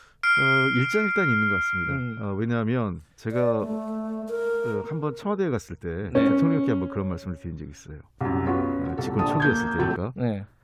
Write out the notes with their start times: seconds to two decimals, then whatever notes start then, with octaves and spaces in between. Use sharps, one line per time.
0.23 F6 C7 D7
3.32 D5
3.61 A3
4.29 A#4
6.15 C#4
8.21 C2 F#2
8.46 B3 C#4 F4 F#4
8.97 C2 A4
9.19 A#1 D3 A5 D#6
9.40 A#3 G6 G#6
9.78 A2 C3 F3 F#3 A3 A4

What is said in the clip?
어, 일장일단 있는 것 같습니다. 음. 어, 왜냐하면 제가 어, 한번 청와대에 갔을 때 네. 대통령께 한번 그런 말씀을 드린 적이 있어요. 어, 집권 초기였을 때니까 네.